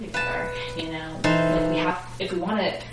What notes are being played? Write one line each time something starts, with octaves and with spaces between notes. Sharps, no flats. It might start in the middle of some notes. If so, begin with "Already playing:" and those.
B4 A5
E3 D#4 A4 C5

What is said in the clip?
together? You know, like we have if we want to.